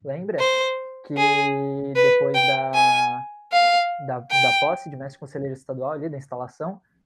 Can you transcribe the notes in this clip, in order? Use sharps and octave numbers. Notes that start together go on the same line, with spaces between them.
C5
G#4
B4
G5
G#5
F5
G5